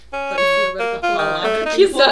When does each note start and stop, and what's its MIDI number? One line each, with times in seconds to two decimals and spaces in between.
0.13 0.33 61
0.37 0.70 73
0.79 0.96 58
1.03 1.16 65
1.19 1.38 51
1.44 1.63 57
1.65 1.74 63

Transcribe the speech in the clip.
Parecia agora que eu A tô palavra tem pesquisando.